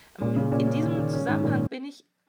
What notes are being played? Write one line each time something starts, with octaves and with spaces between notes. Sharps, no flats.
A#2 C#4
C#3 C#4
A#2 C#4
C#4
D#3
D#3
C#4
G#2 D#3
A#2 D#3